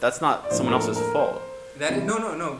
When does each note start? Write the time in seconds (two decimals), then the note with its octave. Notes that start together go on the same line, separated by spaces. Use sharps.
0.44 D5
0.50 A2 F3 A#3 D4 C5
0.67 A#4
0.73 A4
0.96 A#4
1.19 C5
1.89 C3 E3 G3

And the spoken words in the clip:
That's not someone else's fault. That is, no, no, no.